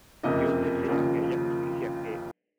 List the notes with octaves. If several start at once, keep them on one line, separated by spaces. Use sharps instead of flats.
F#1 F2 C3 D#5
D#2 C#3 F3